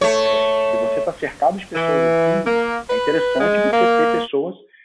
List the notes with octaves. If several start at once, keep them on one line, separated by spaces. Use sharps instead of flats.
A3 C#5
E3
A#3
B4
G#3
A#3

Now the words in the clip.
é, se você está cercado de pessoas assim, é interessante você ter pessoas